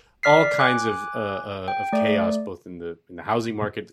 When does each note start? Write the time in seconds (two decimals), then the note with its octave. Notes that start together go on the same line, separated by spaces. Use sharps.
0.23 D5 F6 B6 C7
0.59 G#5 D6 F#6
1.68 G5
1.93 A3 D5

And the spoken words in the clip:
all kinds of uh, uh, of chaos, both in the in the housing market, the